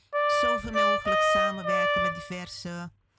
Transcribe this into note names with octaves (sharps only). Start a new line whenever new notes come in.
D5
D5
D#5
D5